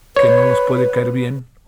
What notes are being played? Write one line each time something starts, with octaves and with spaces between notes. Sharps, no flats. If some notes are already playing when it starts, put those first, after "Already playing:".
B4 C#5